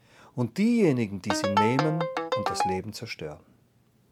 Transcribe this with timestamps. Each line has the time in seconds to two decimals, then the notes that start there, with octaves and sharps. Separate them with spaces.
1.30 D#4
1.44 C#5
1.57 A4
1.79 F3
2.01 C5
2.17 E3
2.32 C5
2.46 G3
2.60 G#5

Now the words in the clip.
und diejenigen, die sie nehmen und das Leben zerstören.